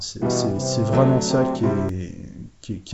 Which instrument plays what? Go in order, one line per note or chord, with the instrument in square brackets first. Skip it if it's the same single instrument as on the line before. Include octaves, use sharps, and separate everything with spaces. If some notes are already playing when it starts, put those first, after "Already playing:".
[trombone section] B2 [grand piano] E3 G3 B3
[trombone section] C3
[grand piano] D3 F#3 A3 D4
[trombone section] C3
[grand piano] C3 G3 C4 E4